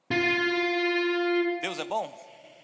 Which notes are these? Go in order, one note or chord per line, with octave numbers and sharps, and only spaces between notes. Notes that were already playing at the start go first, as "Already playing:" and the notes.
F4